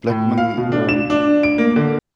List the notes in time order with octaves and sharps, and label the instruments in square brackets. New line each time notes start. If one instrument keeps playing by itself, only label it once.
[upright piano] A2
F5
B2
D4
E7
D4
D7
A#3
D3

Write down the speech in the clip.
Blackman ähm,